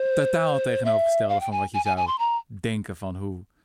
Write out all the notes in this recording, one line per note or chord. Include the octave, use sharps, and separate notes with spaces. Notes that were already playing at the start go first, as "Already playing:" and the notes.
Already playing: C5
E5
F5
G5
G#5
G#5
G#5
G#5
C6
A#5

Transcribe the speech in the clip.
Totaal tegenovergestelde van wat je zou denken van hoe